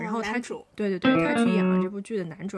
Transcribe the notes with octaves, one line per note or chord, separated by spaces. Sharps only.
C4
E3
D4
A#3
F#3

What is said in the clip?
然后他主，对对对，他去演了这部剧的男主。